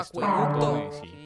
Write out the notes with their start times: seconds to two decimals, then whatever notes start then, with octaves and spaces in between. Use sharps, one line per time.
0.22 G#3
0.27 G3
0.32 F#3
0.38 D3